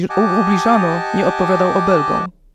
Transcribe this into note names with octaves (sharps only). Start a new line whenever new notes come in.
G4 D#5 F#5 G#5 A5 D6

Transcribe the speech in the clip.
ubliżano, nie odpowiadał obelgą.